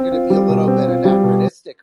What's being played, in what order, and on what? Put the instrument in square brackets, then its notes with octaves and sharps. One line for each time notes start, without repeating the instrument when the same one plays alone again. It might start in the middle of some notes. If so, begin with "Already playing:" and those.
Already playing: [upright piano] C4
F4
G3
B2
C4
F4
G3
B2